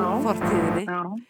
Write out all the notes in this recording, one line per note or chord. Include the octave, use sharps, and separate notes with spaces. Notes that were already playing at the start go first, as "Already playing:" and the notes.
Already playing: G2 F3 A3
A1 G2 F3 A3